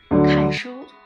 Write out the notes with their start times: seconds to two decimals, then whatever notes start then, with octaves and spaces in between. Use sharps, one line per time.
0.11 D2 D3 F#3